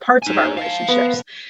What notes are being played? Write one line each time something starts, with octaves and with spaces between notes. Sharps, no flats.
D#4 G#5
C5 F5
B3